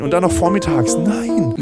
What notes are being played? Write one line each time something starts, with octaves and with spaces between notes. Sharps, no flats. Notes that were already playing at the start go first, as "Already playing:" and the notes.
A3
E4
C5
E4
A#3
A#3
E4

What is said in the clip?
Und dann noch vormittags, nein.